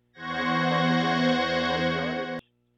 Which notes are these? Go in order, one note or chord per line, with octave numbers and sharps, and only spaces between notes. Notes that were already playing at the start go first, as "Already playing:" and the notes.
E2 C5 F#5 C#6 G#6 A#6